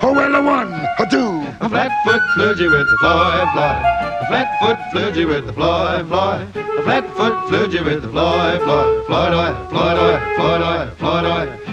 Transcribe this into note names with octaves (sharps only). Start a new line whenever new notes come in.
F6
C#6
D5
F#5
F5
F#5
G#5
F#6
F6
F6
F6
C#6
D6
D6
C#6
G#5
A5
F#5
G#5
F5
D5
F#5
G#5
G#5
F#5
F#5
C#5
B4
G#4
G#4
A4
G#4
G#4
F#4
F#4
G#4
A4
F#4
A4
G#4
G#4
G#4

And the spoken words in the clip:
Oh, well, a one, a two. A flat-foot flugie with the Floyd, Floyd. A flat-foot flugie with the Floyd, Floyd. A flat-foot flugie with the Floyd, Floyd. Floyd, oi, Floyd, oi, Floyd, oi, Floyd, oi.